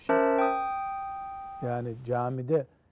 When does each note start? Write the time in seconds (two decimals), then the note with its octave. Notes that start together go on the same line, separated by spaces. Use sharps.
0.09 C#4 A#4 C5 E5 A5
0.38 G5 D#6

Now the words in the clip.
şey. Yani camide